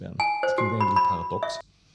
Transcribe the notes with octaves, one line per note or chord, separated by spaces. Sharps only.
G#5
C5
F#4
B5
B5
E5